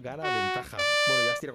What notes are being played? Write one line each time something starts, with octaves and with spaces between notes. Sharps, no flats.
F#4
D5